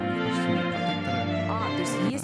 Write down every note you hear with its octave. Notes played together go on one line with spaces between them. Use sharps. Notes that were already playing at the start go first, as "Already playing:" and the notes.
Already playing: A#2 F3 C4 F4
A4
C5
G2 F3 A#3 D4 F5
F5
E5
C3 E3 A#3 D4 C5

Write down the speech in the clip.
у них почти нет протектора. А, то есть есть